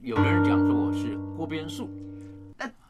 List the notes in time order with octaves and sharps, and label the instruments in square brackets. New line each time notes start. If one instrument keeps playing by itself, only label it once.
[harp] G2 D4 D#4 A#4 C#6 F6